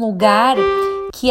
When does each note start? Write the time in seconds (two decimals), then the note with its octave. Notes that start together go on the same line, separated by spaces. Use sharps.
0.21 C5
0.55 G4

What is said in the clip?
lugar que